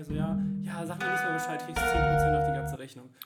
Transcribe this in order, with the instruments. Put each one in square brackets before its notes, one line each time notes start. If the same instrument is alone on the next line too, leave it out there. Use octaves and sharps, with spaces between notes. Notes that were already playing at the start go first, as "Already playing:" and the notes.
[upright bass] D#3 G3
[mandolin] B3
[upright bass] B3 [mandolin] A#4 F5 F#5
[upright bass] D2